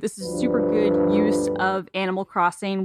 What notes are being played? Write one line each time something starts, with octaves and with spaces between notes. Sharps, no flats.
D2 G2 F3 F#3 D4 B4